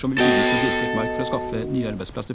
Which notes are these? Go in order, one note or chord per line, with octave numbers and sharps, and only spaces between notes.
B3 F#4 A4 D#5 G5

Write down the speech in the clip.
som vil bygge på dyrket mark for å skaffe nye arbeidsplasser?